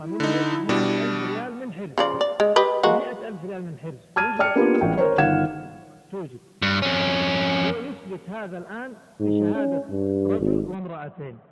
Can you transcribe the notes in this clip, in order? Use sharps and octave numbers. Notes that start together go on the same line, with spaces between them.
E4
D3 D#4
B2 G3 D4
C#3 F3 D5
D5
G#3
G4 B4 D#5
G#3 A#3 F#4
A5 F6 G#6 D#7
D5 G5 F6 C#7
A#3 B3 D4 F4 G4 B4
A1 G5
A#4 C5 C#5
G1 D#3 F5 F#5 G#6 E7
G2
F2 C#4
G#2
C#4
G2
G#1